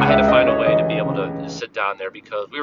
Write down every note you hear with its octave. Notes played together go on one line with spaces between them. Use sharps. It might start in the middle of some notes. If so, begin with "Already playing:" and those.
Already playing: C#2 F#5
E5
C#2 D#5
C#5
E3 D#5
C#3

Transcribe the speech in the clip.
I had to find a way to be able to sit down there because we